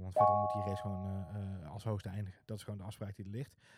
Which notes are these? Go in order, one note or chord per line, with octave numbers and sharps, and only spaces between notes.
D#5 F#5 G#5 C#6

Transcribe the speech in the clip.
Want Vettel moet die race gewoon eh, eh, als hoogste eindigen. Dat is gewoon de afspraak die er ligt.